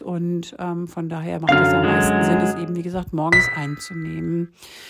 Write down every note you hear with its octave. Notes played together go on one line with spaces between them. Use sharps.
F#2 D3 F5 F6
F#3 G#3
B6